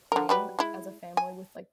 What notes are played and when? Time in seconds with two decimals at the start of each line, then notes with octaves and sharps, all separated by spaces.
0.12 D3 A#4
0.29 F#3 G3 B4
0.59 G#3 E4
1.17 G#5